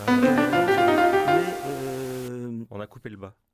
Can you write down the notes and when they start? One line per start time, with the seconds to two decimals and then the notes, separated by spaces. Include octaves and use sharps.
0.08 B3
0.23 C4
0.38 D4
0.53 F4
0.68 G4
0.78 F4
0.88 D#4
0.98 F4
1.13 G4
1.28 F4